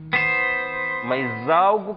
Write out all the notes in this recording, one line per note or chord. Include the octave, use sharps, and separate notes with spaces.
B3 C5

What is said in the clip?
mas algo